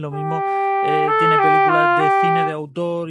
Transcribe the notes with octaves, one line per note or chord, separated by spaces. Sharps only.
G4
A4
G4
F4
G4